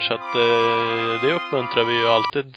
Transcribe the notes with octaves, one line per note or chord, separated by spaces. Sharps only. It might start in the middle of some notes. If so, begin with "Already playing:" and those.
Already playing: C4 F4
B5 D6
C6 D#6
B5 D6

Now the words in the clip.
så att eh, det uppmuntrar vi ju alltid